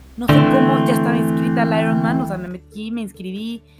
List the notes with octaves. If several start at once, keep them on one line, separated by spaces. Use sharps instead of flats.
D3 E3 A3 C4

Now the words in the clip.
no sé cómo, ya estaba inscrita al Ironman, o sea, me metí, me inscribí,